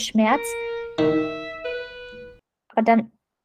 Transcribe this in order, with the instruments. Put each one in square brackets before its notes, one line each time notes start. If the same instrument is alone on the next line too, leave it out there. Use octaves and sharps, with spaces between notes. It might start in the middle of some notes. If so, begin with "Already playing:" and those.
[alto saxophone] A#4
[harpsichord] D#3 [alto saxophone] E5
[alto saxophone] B4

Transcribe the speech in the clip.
Schmerz. Aber dann